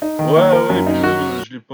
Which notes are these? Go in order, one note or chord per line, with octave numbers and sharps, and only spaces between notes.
D#4
D#3
A#3
A#4
F#2
D#4
F#4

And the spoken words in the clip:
Ouais, ouais, et puis même, euh, je l'ai pas.